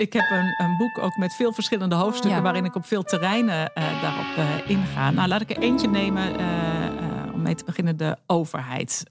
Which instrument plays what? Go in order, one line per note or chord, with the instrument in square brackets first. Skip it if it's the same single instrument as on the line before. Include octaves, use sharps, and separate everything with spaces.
[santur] A5 [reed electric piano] G#6
[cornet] B3
[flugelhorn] D5
[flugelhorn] C#4 [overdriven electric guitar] F#4 G4
[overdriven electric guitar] C#2
[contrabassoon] D2 [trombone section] A2 D#4 [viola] C4 A4 [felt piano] E4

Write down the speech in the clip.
Ik heb een, een boek ook met veel verschillende hoofdstukken. Ja. waarin ik op veel terreinen uh, daarop uh, inga. Nou, laat ik er eentje nemen uh, om mee te beginnen: de overheid.